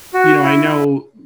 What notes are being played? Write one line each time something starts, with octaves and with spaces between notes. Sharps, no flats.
F#4
E4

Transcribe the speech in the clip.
you know i know